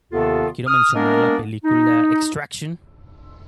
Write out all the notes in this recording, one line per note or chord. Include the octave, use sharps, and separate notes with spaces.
D#2 C3 D#3 B3 F4 A4
D#6 F6
G#3 A#3 B3 D4 A#4
D#4